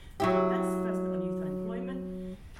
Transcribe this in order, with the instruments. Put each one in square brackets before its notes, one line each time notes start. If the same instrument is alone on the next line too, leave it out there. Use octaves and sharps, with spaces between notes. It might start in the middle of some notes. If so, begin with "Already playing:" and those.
[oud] F#3 E4 G4